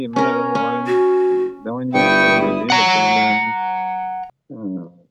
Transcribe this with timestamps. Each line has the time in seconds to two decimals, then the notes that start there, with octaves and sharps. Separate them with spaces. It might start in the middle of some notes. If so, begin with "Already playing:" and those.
0.16 C#4 A#4 G#5
0.55 C#4
0.87 F#4
1.94 G1 G2 E4 G5 C#6 D#6
2.70 F#5 A#5